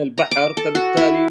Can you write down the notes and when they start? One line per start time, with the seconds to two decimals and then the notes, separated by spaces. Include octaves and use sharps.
0.18 A#5
0.31 D6
0.57 A4
0.75 F#4
0.97 E4